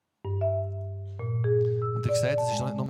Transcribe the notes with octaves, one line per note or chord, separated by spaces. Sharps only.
G2
E5
A#2
G#4
E6
D5
A5
G#3